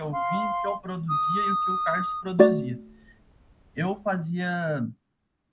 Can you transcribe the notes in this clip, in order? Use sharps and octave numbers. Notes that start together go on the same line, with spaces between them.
F5 C6
D#6
A3 F#4 D5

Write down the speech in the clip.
eu vim, que eu produzia e o que o Carlos produzia. Eu fazia